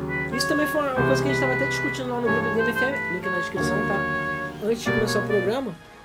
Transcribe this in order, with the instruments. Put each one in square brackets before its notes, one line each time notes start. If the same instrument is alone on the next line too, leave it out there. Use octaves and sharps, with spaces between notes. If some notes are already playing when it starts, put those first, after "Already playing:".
Already playing: [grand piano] D#2 C#3 F#3
[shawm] B4
C#5
[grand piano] C2 C3 E3 G#3 B3 [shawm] C5
[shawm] B4
[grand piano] G2 E3 A3 [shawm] C#5
[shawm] C#5
C5
C5
B4
C#5
[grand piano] D#2 D3 F#3 A#3 [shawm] C#5
[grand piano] B2 G3 A#3 [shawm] D5
[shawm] C#5
D5